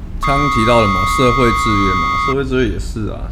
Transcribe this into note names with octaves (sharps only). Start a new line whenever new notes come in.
C#6 D#6 C7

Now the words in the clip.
刚提到了嘛，社会制约嘛，社会制约也是啊。